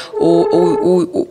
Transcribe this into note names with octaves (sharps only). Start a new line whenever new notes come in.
G#4 A4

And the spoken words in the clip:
و... و...